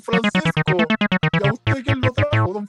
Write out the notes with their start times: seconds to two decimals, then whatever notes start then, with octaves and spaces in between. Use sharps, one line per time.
0.13 F#3
0.24 G#3
0.35 F#3
0.45 E3
0.57 D#3
0.68 D#3
0.79 A3
0.90 A3
1.01 G#3
1.12 F#3
1.23 D#3
1.33 E3
1.44 C#3
1.67 A2
1.88 A2
2.03 A2
2.18 G#2
2.33 A2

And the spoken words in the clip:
Francisco, ¿ya usted quién lo trajo, don